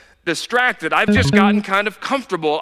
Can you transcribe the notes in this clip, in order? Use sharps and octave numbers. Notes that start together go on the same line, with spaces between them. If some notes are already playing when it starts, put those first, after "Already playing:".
G#3
F#2
C#3
G#3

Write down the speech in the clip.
distracted. I've just gotten kind of comfortable.